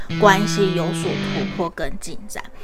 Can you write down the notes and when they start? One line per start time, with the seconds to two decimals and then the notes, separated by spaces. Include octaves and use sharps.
0.10 E3
1.03 D3 G3